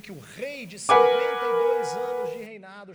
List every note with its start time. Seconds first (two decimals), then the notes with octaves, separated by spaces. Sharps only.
0.89 A#4 B4 F#5 G#5 D6